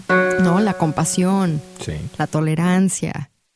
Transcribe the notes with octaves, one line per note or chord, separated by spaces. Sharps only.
F#3 F#4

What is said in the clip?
¿no? La compasión, Sí. la tolerancia,